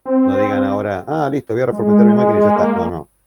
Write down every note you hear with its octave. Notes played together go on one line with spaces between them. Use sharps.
C4
G#3
A#3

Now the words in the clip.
No digan ahora, ah, listo, voy a reformatear mi máquina y ya está. No, no.